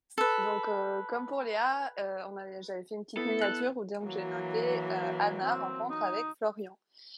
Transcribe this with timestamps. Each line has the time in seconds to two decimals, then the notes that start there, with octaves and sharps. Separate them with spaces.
0.18 A4 B4
3.17 B3 E4 A4
3.42 F#6
4.04 E3 F#3 A#3
5.43 C4
5.90 D#4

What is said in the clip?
donc, euh, comme pour Léa, euh, on avait, j'avais fait une petite miniature où donc j'ai noté Anna rencontre avec Florian.